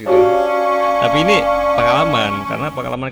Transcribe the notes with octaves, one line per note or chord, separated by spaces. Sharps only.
C#4 D4 F#4 G4 C#5 F5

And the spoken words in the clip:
gitu loh. Tapi ini pengalaman karena pengalaman